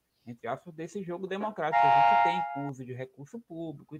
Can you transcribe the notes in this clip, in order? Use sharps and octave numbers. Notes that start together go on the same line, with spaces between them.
F5 G#5 A#5